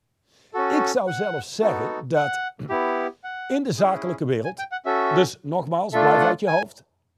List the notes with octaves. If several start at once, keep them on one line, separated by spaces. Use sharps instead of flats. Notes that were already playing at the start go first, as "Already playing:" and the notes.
C#4 F#4 A4
F#5
B3 D#4 F#4 A4
F#5
B3 E4 G4
F#5
C#4 E4 G#4
G#5
G5
F#5
C#4 F#4 A4 E5
A3 D4 F4 A4 E5
F#5
G#5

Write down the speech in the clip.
Ik zou zelfs zeggen dat in de zakelijke wereld, dus nogmaals, blijf uit je hoofd,